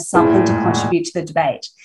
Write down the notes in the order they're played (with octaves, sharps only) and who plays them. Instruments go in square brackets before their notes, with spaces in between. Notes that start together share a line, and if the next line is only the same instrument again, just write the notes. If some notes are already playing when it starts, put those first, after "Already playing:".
[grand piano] A2 [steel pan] E4 G#4 B4
[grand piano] A#2
A2
G#2
A#2
B2
A#2